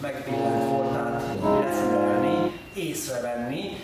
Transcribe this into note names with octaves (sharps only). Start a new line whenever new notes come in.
A#2 C#3
C#3 G#3 D#4 E4
G#2 F4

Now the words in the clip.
megbillent voltát lefülelni, észrevenni